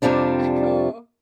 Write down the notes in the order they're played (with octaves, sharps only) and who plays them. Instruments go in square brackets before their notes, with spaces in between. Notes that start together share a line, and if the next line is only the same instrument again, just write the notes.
[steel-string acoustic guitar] F2 C3 F3 G3 D4